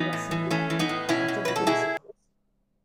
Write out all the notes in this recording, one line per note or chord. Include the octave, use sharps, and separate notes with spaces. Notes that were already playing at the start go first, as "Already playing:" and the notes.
Already playing: E3 B3 D#4
A2
E3
E3 A3 C#4
E3
B3 D#4
A2
B2 C#4 E4
B2
B2 B4
A4
B2 E4 G#4